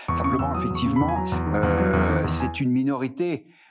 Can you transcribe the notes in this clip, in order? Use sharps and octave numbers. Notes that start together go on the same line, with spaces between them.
E2 C#6
C#3 C#6
E2 E6
F#3 D#6
E2 C#6
C#3
E2 B5
G#5
F#3 A#5
E2
D#3
E2
F#3
E2
D#3
E2
G#5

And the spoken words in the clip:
Simplement, effectivement, euh, c'est une minorité